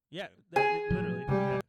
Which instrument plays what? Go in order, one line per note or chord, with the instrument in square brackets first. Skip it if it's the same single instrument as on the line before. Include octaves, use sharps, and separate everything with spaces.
[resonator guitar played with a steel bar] G#4 [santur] G#5
[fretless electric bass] A2 F3 F#3
[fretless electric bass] C3 [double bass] G3